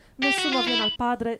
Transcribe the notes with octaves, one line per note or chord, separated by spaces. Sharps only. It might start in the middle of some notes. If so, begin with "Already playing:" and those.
G4
F#4
F4
E4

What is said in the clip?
Nessuno viene al Padre